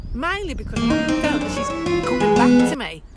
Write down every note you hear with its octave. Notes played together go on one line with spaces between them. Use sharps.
A#3
D#4
C4
D4
F#2
C#5
E4
F4
B4
G#3
B3
F2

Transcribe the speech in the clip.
Mainly because I haven't felt that she's coming back to me.